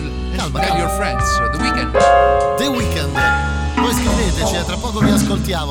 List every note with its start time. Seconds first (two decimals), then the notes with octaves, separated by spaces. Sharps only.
0.56 G3 D#5 E5 G5
1.15 D5
1.59 E2 B3 D#4 A4
1.94 G#4 C5 C#5 F5
3.15 G#5 F6 A6
3.77 B3 C#4 A4 A#5 B5 D#6
4.07 A#1 F#2 G#3
4.41 G3 A3
5.00 C3 D#3 G#3 A3 C4 C#4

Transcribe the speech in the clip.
eh, Calma, tell calma. your friends, The Weekend. The Weeknd. Voi scriveteci, eh, tra poco vi ascoltiamo,